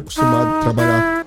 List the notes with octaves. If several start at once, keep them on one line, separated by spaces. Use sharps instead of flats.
D#4
E4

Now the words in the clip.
acostumado a trabalhar